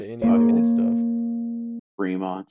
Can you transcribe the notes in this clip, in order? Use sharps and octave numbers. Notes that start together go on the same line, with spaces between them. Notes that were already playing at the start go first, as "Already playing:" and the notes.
A#3 C#5